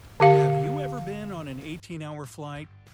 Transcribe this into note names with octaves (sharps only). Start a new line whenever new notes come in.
D3 G4 F5